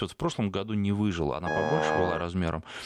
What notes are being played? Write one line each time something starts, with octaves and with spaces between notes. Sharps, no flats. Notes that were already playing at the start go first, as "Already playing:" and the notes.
D#2 G#5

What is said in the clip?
Вот в прошлом году не выжила, она побольше была размером,